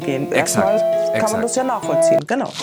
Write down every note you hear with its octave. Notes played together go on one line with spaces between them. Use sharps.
F3
A3
G5
G#4
B4
E3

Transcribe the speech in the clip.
gehen. Erstmal kann exakt. man das ja nachvollziehen, genau.